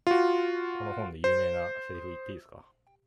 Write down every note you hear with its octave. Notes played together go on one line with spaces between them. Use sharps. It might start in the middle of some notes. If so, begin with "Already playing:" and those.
F4 F#4
C5